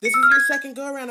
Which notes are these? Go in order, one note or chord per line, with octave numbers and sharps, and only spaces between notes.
C#7
E6
F6
G#6